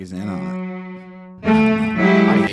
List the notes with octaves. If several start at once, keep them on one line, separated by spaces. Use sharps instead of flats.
F#3
A3
F#3 G#3 E4 G4